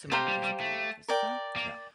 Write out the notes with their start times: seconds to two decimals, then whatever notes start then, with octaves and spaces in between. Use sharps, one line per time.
0.11 A3 G4 C5 F5 A#5
0.28 G3
0.44 G3
0.60 A3
1.08 A#4 D5 G5
1.56 A#3